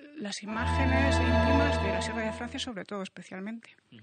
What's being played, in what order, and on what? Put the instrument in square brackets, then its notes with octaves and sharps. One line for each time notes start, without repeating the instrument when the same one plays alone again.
[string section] E2 A#3 E4 A5